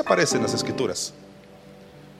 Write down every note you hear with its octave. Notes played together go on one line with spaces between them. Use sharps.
E5 C#6 D#6 A6 D#7
D#2 B2 G#3 C4 D4